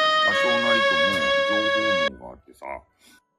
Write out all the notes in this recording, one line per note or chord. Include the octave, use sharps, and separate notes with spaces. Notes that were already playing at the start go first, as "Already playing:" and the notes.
Already playing: D#5
C#5
C#5